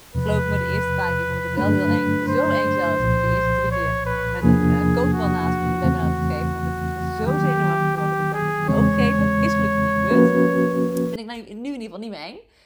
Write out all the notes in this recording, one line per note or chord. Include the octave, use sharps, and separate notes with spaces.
E2 C3 F3 B4
G2 D3 F#3 A3 D4 B4
C5
C2 A#2 F3
C#5
B4
E2 C3 F3 A#3 D4 G#4
F#4
E2 C#3 E3 A3 C4
D#3 F#3 A#3 G4
G4
G#4
E2 C#3 E3 G#3 C4 C#5
F3 A#3 C#4 F#4 B4